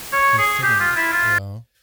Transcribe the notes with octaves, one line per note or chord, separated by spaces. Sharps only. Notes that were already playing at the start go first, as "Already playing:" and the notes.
C#5
G#4
G4
F4
E4
F4